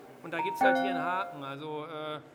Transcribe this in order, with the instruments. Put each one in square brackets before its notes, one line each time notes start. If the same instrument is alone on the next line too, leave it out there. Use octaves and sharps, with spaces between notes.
[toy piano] A#5
[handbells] C4 [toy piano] C5 G5
[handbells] F5